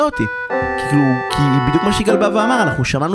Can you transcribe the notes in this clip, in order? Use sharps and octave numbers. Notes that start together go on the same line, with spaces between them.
B4
B3 C4 G4 A5
F#4 A4 B5
F#3 C4 F4
A3 D4